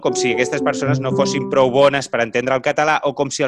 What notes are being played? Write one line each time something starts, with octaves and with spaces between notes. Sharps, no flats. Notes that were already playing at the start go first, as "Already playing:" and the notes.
F#4
A4
C4
C3
G3